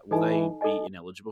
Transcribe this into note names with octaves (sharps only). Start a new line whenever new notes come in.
E3 D#4 A4 D#5 G#5
D#4 A4 D#5 G#5